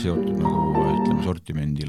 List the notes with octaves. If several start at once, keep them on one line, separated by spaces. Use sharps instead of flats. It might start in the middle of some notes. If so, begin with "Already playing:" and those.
Already playing: A#2
G3 A#3
A#2 A#5
G3 A#3 A5
A#2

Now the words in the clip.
seotud nagu ütleme, sortimendi